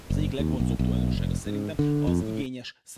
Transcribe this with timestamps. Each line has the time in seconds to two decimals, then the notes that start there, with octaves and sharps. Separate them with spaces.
0.10 F#1
0.39 D#2
0.60 B1
0.79 B1
1.15 F1
1.46 G#2
1.79 D3
2.07 F2
2.21 A2